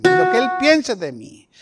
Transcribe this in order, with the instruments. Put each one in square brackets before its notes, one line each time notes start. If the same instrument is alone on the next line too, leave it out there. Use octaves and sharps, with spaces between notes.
[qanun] F#4